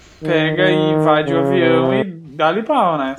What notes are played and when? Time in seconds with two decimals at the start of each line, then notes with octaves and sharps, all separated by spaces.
0.23 D#3
0.57 D#3
1.26 C#3
1.59 C3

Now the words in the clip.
pega e invade o avião e dá-lhe pau, né?